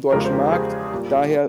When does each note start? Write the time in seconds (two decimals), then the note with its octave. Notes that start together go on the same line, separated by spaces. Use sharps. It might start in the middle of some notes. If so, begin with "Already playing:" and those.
0.11 E2 C#3 F3 G#3 G4 A#4
0.25 C5
0.32 G4 A#4
0.52 G#4 C5
0.91 A#2 G3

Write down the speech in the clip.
deutschen Markt. Daher